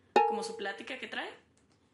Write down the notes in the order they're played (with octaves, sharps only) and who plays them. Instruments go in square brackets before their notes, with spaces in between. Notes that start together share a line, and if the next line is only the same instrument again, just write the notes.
[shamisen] A4 A#4 G#5